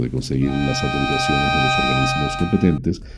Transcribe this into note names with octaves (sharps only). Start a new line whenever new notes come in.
D#5 G5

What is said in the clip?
de conseguir las autorizaciones de los organismos competentes,